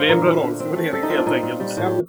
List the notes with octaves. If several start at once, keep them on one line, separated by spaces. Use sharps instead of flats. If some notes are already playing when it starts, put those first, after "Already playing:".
Already playing: G2 A#3 C5 D#5 F5
A#2 A#4
A3
D3
C4
A3
G3 A4
D#4
C4 F4
D4
A#2 D#4
A#2
G3
A2
G4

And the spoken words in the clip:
det är en Den bra, moraliska värderingen helt enkelt. Och sen